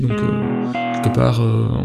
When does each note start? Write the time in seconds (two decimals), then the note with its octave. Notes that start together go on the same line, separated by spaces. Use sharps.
0.10 G#3
0.42 B2
0.74 B2 F5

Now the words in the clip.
Donc, euh, quelque part, euh,